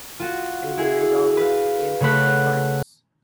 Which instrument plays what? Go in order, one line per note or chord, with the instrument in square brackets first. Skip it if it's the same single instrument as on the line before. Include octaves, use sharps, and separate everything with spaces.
[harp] F4 F#4
E4 G#4
B4 F5
C#3 A3 F#5 B5 F#6